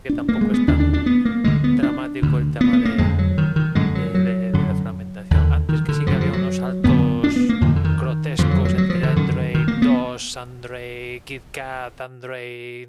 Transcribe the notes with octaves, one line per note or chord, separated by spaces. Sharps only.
D4
A#3
G#3
B3
D#2 D3 D4
D4
D4
B3
A#3
D2 D3 G#3
B3
D4
D2 D3
B3
B3
A#3
F2 D3 G#3
F#3
D#3
D#3
F#2 D3 G#3
F#3
F#3
F#2 D3
D#2 D3
D#3
D3
F#2 D3 F3
F3
F#3
F#2 D3 B3
D4
B3
A#3
F2 D3 F3
D#3
D3
D#3
F2 D3 F3
F#3
F#3
F#3
F3
D3
F#2 D3 D#3
D#3
A#3
B3